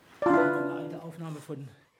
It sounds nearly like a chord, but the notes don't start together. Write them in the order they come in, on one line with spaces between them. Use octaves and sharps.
D5 F4 D4 E4 B4